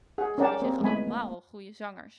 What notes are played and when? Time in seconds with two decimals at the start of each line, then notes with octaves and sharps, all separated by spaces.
0.18 G#4 F#5
0.38 C#4 A#4 D5 F#5 G5 A5
0.61 A#3 C4 A#4
0.81 G#3 A3 B3 G#5 B5
1.07 A#3